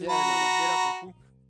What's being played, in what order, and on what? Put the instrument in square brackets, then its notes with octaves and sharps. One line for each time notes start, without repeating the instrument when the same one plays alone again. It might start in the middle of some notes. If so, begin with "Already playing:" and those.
[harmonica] F#4 A#5 B5